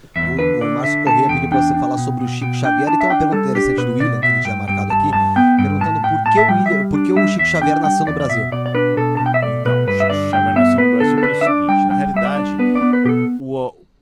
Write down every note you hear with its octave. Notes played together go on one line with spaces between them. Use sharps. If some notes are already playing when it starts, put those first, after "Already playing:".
E2 E5
D3 B4
D3 D5
D3 E5
A3 A5
E2 G5
D4 G5
D4
B2
B2
B2 G5
D4 G5
D4 A5
E5
D4 G5
G3 A4
D4 G4
B2 B4
B2 D5
B2 E5
G2 G5
G2 G5
G2 A5
G2 A5
B3 G5
G2 G5
A2 A5
A2 G5
A2 A5
E5
G3 G5
E5
G3
D4
G3 E5
E2 E5
D4 G5
G3 G5
E2 D5
D5
B2 E5
B2 D5
D5
D4 B4
B2 A4
B2 A5
G5
E5
A3 D5
B2 B4
G2 B4
E5
D3 D5
G2 G5
B3 E5
B3 B4
D3 A4
A4
D4 B4
E5
D4 D5
G3 G5
G3 G5
G3 E5
D5
D4
B3 B4
D5
B3
B4
B2 G4 A4